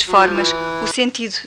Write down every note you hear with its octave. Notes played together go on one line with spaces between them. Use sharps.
F#3
F3
E3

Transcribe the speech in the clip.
formas, o sentido